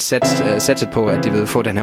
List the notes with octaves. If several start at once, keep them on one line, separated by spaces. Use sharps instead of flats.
C#3 E3 C4 E5
C#3 E3 C4